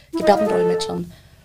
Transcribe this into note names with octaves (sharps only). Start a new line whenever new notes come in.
E4
D#5
F5
D#5
A4